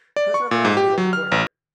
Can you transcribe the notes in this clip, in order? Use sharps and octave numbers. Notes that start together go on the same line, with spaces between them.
D5
C#6
A#2
G#2
G4
F#3
F6
A1